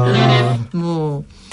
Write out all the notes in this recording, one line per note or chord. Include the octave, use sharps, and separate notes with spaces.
A3 F4
G#3